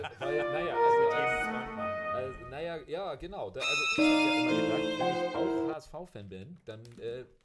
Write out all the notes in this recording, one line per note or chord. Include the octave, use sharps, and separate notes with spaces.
F4 D5
A#4
D#5 F#5
A3
D#5
D#6 E6
D#4 D5 F5 D#7
E3 A3 C5
F3 F#5
E4 A#4